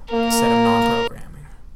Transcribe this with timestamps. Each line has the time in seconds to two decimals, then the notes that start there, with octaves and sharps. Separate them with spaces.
0.13 A#3 A#4